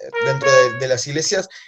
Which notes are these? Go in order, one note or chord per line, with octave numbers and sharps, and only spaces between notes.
A#4
C#5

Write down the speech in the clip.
dentro de, las iglesias,